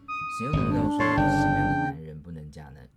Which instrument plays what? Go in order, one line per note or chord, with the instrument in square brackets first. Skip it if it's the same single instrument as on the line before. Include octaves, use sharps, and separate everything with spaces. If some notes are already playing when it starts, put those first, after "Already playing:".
[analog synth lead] D#6
[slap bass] G#1 F#2
[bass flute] D4
[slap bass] A2 [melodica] C#5 A5 [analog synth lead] C6
[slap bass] G1 [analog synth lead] C#3 [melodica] G5